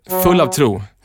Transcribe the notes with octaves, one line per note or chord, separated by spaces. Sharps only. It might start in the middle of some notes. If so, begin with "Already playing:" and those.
F#3